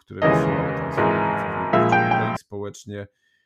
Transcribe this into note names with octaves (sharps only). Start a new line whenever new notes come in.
D#2 C#3 E3 G#3 D#5
G#1 G#2 E3 G#3
A#1 A#2 G#3 E5
G5
G5